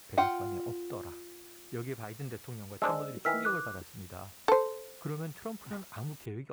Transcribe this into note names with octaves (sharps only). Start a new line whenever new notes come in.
F4 F#5 G5
G#3 D4 C5 E6
D#3 E3 E6 F6 B6
D6 F#6
A4 C5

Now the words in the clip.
백악관에 없더라. 여기에 바이든 대통령과 참모들이 충격을 받았습니다. 그러면 트럼프는 아무 계획이